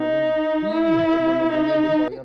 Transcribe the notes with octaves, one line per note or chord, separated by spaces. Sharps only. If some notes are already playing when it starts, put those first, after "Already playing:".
Already playing: D#4
E4
D#4